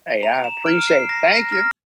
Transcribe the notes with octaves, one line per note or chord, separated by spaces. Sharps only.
A#5 F7
E7
F6 D7
C7
A#5 A#6
F6 A#6